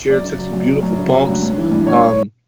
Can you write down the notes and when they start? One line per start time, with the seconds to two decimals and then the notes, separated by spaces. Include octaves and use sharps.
0.09 F#2 D5
0.24 C#3
0.39 F#3
0.53 F#2
0.68 F#2
0.83 F#2
0.98 C#3
1.13 F#3
1.28 G2
1.42 G2
1.58 E3
1.72 G2
1.86 G2 C#5